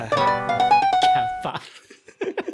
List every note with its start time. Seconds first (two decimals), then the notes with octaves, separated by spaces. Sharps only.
0.12 D5
0.17 B2 G3 B3 C#5
0.27 D5
0.49 F5
0.60 F#5
0.71 G#5
0.82 G5
0.93 F#5
1.03 F#5